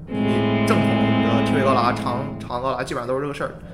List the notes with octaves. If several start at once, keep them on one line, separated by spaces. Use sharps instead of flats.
A2 G#3 C4